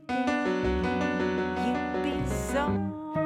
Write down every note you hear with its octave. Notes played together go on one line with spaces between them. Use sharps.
B3
D4
F#3
F#3
B3
D4
F#3
F#3
B3
D4
F#3
F#3
G#3
B3